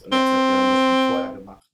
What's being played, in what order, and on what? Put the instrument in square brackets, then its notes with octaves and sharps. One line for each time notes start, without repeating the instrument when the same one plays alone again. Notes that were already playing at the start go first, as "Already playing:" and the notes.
[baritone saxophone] C4